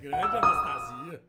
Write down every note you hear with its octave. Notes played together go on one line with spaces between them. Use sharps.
F#5
E6
F5
D#6